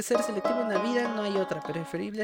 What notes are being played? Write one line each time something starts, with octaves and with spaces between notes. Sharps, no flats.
C#4 D#5
G#3 E5
G#3 D#5
G#3 C#5
C#4
C#4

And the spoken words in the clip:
ser selectivo en la vida no hay otra, preferible